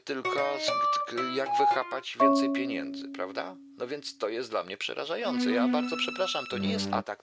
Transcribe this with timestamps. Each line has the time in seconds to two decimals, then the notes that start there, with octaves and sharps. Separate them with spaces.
0.25 F#4
0.38 D#4
0.68 D5
1.17 E4
1.46 G#5
1.71 F4
2.20 C#4 C#5 E5 C#6
5.19 B3
5.74 E6
6.50 G2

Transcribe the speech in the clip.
tylko, jak wychapać więcej pieniędzy, prawda? No więc to jest dla mnie przerażające. Ja bardzo przepraszam, to nie jest atak